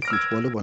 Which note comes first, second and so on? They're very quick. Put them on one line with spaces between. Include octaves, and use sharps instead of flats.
D7 A#6 F6 E6 G#6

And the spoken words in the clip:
فوتبال رو با